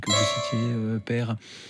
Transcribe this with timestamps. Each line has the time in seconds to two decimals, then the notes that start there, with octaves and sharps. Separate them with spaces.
0.07 C6
0.10 E5
0.13 C#5
0.16 D5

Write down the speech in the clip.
que vous citiez, Père,